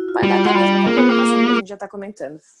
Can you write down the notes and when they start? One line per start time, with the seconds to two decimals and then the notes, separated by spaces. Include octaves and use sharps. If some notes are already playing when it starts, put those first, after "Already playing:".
Already playing: E4 F#4
0.08 F4
0.23 G3 F4
0.45 G#3
0.55 G3
0.85 A#3 G#4 A#4
0.97 B3
1.09 A#3